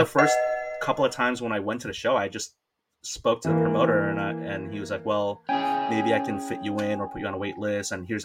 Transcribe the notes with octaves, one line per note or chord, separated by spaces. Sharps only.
B4 D#5 F#5
E3 A#3
C#4 E4 G#4 G5 G#5